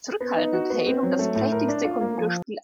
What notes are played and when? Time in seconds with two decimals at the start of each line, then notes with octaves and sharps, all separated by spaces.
0.20 B3
0.36 D#4
0.53 F#4
0.70 B3
0.86 C4
1.03 F#3
1.19 A3
1.35 A2
1.52 A#4
1.68 D4
1.85 F4
2.01 A#3
2.18 F3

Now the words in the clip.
zurückhaltend. Halo, das prächtigste Computerspiel